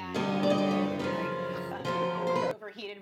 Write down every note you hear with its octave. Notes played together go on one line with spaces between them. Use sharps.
G2 D3 G3 D#5
D5
D#5
D5
C#5
F#2 C#3 F3 B4
F#2 C#3 F3 C5
C5
B4